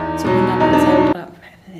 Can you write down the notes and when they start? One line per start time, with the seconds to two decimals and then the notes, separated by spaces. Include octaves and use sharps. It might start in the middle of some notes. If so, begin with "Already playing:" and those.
Already playing: E2 D#4
0.25 B2 F#3
0.60 E2 D#4
0.73 D4
0.86 C#4
0.95 B2 F#3